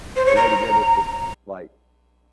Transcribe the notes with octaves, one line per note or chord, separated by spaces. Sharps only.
C5
C#5
A#5